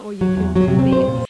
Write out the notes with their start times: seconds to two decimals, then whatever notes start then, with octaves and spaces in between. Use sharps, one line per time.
0.21 F#3
0.37 E2
0.55 F#3
0.68 C3
0.79 C4
0.93 C5
1.08 A#2